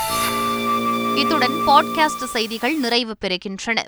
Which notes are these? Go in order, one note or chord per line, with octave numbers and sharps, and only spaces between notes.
A#1 D6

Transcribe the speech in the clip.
இத்துடன் பாட்காஸ்ட் செய்திகள் நிறைவு பெறுகின்றன.